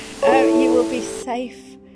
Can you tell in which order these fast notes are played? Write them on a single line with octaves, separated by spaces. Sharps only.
C#5 A4 E4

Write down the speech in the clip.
Uh, you will be safe,